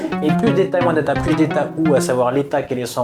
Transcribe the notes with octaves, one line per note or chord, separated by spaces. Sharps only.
F#3 F#4
F3 F4
C#3 C#4
B2 B3
C3 C4
D#4
E3 E4
F#3 F#4
F3 F4
F3 F4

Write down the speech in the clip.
Et plus d'État et moins d'État, plus d'État où, à savoir l'État, quel est son